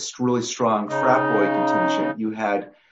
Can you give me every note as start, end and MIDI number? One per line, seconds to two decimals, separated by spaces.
0.89 2.11 49
0.89 2.11 63